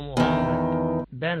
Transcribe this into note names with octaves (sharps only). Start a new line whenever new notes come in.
E2 D#3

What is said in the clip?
Muhammed ben